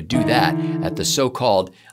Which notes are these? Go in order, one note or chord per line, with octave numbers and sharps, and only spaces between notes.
D3 E3 D#4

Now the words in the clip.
do that at the so called